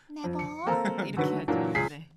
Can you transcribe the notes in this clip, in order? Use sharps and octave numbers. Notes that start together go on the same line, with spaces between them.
F2
C#7
A#3 C4 A4 A#5
D3 D#3 F#3 F#4 B4
A#2 E3 F#3 A#3 D4
C#2 G#4 B6 C7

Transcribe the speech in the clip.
네버. 이렇게 하죠. 네.